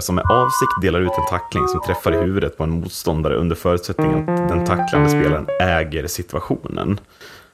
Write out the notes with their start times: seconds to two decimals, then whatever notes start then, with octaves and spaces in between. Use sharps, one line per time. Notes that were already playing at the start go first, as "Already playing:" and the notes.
0.24 B5 C6 D6 F#6
1.06 C#5 G5 A5 B5
1.33 A#5
1.54 F#4 C#6 D#6
1.79 D5 G#5 A#5 B5
2.06 E4 G#4 C5 E5
3.99 D#3
4.28 F3
4.79 G5
4.94 D3
5.48 C#5